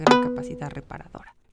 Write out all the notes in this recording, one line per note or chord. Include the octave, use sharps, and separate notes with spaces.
B3 B4